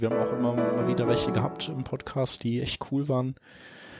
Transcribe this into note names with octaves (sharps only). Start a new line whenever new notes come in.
A3 E4 B4 D5
B2
A3 E4 B4 D5
F#3
C#4 E4 A4 D5
F#3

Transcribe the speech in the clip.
Wir haben auch immer mal wieder welche gehabt im Podcast, die echt cool waren.